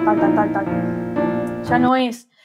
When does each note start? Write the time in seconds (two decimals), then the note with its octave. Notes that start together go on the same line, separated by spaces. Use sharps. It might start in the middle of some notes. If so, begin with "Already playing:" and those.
Already playing: A#2 F3 E4 F4
0.17 A#2 F3 D#4
0.66 A#2 F3
1.16 A#2 F3 D4
1.66 A2 E3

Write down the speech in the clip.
tal, tal, tal, tal? Ya no es,